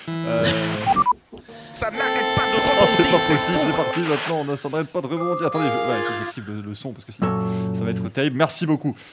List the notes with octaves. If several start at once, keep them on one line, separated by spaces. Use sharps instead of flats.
E3
C4 A4
C5 D6 D#6
G#4 A#4 F5 G#5
F4 D#6 G#6 A6
F#2 A#2 F#3 A4 C#5